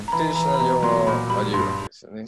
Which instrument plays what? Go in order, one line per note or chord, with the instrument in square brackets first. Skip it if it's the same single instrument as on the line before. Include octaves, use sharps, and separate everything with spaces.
[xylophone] A#5
[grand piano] E3 [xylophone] B5
[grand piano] E3 [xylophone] A#5
[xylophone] B5
[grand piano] B2 [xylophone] A#5
[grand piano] F#3 [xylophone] C6
[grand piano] A#2 [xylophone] B5
[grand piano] G3 [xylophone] B5
[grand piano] G2 [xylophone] C6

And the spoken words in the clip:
っていうシナリオはあり得るわけですよね。